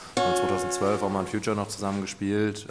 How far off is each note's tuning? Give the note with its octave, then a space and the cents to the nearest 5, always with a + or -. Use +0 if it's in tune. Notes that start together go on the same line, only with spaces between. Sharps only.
C#4 +0 F#4 -40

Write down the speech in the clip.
Wir haben 2012 auch mal ein Future noch zusammen gespielt.